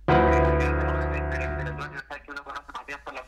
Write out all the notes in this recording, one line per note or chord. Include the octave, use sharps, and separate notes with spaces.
D2 F3 E4 B4 F#5